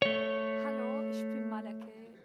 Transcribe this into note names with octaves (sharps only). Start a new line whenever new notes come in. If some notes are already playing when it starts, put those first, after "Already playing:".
A3 C#5